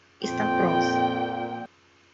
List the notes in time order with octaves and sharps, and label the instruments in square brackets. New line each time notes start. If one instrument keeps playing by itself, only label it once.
[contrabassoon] F2 [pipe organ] A#2 [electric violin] G5